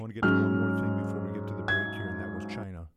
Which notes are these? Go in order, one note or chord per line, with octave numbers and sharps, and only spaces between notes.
G#2 F#3 C#4 F6
G#6